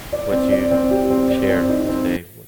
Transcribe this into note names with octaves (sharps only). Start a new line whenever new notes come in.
D5
C4
D5
C4
G4
C4
D5
C4
D#4
C4